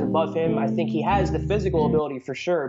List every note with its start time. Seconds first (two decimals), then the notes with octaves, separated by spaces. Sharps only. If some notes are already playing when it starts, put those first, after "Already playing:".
Already playing: A#2 G3 C4 D#4
0.45 C3 E3 A3
1.10 D2 C3 D#3
1.76 C#3 F3 A#3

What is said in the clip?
above him. I think he has the physical ability for sure.